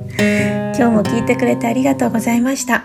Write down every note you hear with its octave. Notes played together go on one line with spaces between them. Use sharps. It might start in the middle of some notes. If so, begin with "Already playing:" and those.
G#3
C3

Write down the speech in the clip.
今日も聞いてくれてありがとうございました。